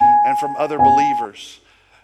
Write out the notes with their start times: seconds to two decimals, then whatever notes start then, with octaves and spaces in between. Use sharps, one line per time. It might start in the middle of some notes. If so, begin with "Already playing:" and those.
Already playing: G#5
0.79 G#5